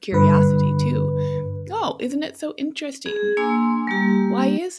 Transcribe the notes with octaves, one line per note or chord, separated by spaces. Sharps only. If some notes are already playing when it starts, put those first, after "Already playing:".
G2 D3 B4
G#4
A#3 D4 G#5 C6 E6
G3 A#3 G4